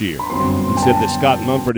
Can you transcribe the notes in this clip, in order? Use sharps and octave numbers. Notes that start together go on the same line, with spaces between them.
B5
G1 F#2 F#3 C4 C6
G5
A5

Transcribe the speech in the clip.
year. He said that Scott Monfort